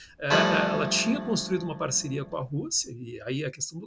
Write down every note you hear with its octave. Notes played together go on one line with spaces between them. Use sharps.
G2 E3 F3 A3 D4 B5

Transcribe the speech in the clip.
É, é, ela tinha construído uma parceria com a Rússia, e aí a questão do